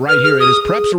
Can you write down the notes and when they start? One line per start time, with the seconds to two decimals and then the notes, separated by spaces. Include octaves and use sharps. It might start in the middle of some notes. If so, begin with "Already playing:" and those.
0.08 B4 F6
0.24 G#4 F6
0.39 G#4 D#6
0.55 G#4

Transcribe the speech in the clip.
Right here, it is Preps